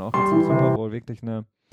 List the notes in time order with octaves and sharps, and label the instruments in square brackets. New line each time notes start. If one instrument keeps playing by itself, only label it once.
[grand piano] G3 C6
E3
C3